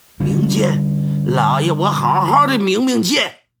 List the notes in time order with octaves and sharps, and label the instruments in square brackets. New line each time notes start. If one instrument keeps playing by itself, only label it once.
[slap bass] D3 G3 C#4